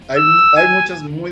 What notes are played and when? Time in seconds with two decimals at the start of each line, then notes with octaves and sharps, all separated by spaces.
0.17 E6
0.57 G#5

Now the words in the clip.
Hay, hay muchas muy